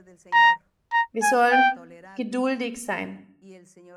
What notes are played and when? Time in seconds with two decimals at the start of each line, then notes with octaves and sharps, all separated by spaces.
0.33 A#5
0.93 A#5
1.22 G#5
1.52 G5